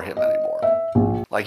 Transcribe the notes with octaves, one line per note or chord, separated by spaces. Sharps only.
D#5
E5
A#1